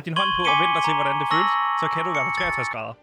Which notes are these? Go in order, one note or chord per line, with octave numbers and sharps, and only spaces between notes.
C6 C#6 G#6 D#7 F#7 G7
G#5 D6 B6 C#7 D#7 G7
A#5
A5 C#6 E6 A#6 F#7
C#7
A6 C#7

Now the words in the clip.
din hånd på og vent dig til, hvordan det føles. Så kan du i hvert fald 63 grader.